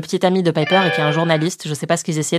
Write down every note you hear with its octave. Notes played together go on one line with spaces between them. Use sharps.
B4 C#5 D5 F5 G5